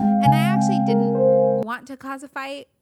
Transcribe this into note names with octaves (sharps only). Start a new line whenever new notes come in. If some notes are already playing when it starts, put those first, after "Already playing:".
Already playing: G#3 C4 F5 G5
C#3 G#5
C4 G5
G#3 A#4
C5